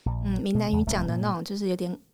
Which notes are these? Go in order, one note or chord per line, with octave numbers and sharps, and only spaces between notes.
A#1
B2 G#3
E2 C#3
D1 C2 A3
G2 A#2